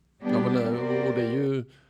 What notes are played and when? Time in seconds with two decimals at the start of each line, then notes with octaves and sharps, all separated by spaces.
0.21 G3 B3 D4 G4 G#4
0.75 B3 F#4 G4 A#4 C5 D5